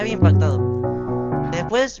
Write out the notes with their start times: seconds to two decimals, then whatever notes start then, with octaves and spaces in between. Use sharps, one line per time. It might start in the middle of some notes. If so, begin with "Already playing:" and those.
Already playing: B2
0.10 F#3
0.22 G2
0.35 F#3
0.58 B2
0.83 B1
1.08 B2
1.32 D2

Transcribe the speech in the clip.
había impactado. Después